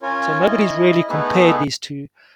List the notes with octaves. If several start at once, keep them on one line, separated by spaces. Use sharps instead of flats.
C#4 F4 A#4 C#5 G#5
E4 D#5
A3 B3 D#4 G#4 A4 B4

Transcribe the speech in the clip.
So nobody's really compared these two